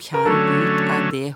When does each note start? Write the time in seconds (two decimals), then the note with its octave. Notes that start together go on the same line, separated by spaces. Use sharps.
0.14 A#4
0.25 D3 F#3 A3 C#4 A4